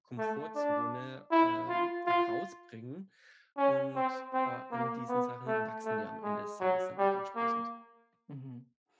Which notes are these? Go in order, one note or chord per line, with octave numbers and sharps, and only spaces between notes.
A3
D4
E4
F4
F4
C#4
C4
C4
A#3
B3
A3
A3
G#3
F#3
G3
A#3